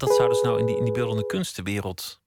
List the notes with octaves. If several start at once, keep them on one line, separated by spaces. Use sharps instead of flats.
G#4 B4